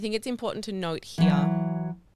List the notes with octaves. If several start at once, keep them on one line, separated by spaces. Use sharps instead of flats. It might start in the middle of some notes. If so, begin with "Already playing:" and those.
E3 F#3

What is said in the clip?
think it's important to note here,